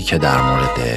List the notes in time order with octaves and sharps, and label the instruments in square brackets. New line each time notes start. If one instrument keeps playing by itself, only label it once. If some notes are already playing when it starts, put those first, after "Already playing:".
[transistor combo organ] B4 [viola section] D#5 F5 [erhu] A#5 [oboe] D#6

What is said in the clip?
که در مورد